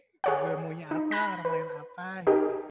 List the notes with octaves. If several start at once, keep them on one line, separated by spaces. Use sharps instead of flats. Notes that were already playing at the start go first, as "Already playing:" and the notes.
G#4 C#5 F#5
D#4
B5 F#6 A#6
B4
D#4 G4 G#4 A#4